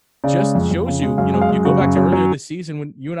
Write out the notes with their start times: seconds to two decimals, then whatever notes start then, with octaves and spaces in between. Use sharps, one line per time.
0.24 C#3 D5
0.39 G#3
0.55 F2
0.71 F2
0.87 C#3
1.02 G#3
1.18 F#2 F5
1.34 G#3
1.41 F5
1.49 F#2
1.65 C#3 F#4
1.81 F#2
1.97 F#2
2.12 F#3